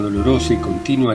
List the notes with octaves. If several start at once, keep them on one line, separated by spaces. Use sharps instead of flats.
D#2 E4 F4